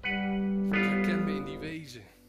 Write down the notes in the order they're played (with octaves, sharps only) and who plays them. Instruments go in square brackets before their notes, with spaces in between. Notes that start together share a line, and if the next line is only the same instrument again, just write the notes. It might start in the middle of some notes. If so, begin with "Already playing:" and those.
[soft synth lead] G3 [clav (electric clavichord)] B4 F#5
[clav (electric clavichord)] A1 B3 F4